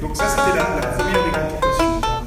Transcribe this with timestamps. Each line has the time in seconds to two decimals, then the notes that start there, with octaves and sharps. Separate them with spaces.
0.19 C#4
0.38 C#4
0.60 A#3
0.82 B2
0.99 D4
1.14 B4
1.34 D#3
1.62 C5
1.79 E4
2.03 A4